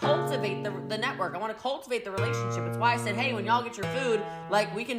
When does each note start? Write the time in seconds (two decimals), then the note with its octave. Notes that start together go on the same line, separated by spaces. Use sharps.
0.02 A#2 C#3 D4
2.18 A#2
3.83 E3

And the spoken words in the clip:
cultivate the, the network. I want to cultivate the relationship. It's why I said, hey, when y'all get your food, like, we can